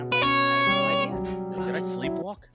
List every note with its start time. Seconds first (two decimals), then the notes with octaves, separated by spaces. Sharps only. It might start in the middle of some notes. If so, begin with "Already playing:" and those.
Already playing: B2 F#4
0.12 B4
0.22 C#4 C#5
0.67 G3
1.12 F#3
1.58 F#3
2.03 E4